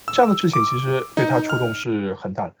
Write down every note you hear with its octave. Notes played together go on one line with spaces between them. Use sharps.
E6
D6
D#4
F6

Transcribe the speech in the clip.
这样的事情其实对他触动是很大的。